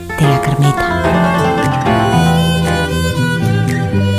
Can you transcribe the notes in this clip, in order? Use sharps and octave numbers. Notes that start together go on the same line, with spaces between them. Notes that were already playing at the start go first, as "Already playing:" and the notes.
A4
A2 F3 A#3 G#4
F#4
F4
E4
C3 E3 A3 D#4
D4
C#4
D4
C4
D4
C4
C3 F3 A3 C#4
C4
B3
C4
F3 G#3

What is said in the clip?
de la Carmeta.